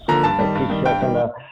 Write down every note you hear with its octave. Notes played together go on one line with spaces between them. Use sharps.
D3 F3 A#3 A#5
G2 A5
D#3 G3
G2
D#3 G3
G2 G5
D#3 G3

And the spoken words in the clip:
Hat sich auf einer